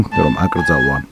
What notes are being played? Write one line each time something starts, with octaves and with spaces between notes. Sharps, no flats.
A5
G#5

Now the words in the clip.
რომ აკრძალვა.